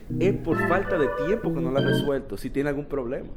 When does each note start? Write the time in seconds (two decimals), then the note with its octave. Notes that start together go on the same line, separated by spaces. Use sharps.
0.10 B2 D#3
0.52 A2 G3 F4 E5 A5
0.85 B4 D5
1.43 E3
1.78 C3 F#3 A3 D#4 G6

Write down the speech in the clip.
es por falta de tiempo que no lo ha resuelto, si tiene algún problema.